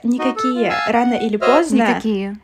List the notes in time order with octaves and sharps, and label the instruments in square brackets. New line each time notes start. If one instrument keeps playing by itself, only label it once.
[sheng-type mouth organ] D#4 F#4 D#5
A4
F4
F5 G#5 A5 E6
F#5
F#4 C5 C#5 D#5 E5 F6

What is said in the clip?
Никакие. Рано или поздно Никакие.